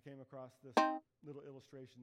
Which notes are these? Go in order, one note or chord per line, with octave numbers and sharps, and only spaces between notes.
C4 D#4